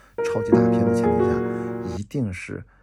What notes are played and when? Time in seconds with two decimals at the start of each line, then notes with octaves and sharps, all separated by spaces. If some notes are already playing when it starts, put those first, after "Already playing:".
0.18 A#4
0.52 A#2 F#3 A#3
0.86 A#4
1.03 G#4
1.19 F#4